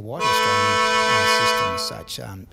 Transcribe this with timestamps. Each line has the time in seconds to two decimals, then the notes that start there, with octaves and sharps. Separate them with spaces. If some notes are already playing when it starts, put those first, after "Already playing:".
0.19 A3 B4